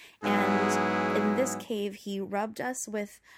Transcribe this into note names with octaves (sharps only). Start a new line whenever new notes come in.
G#2 F#3 B3 E4 G#4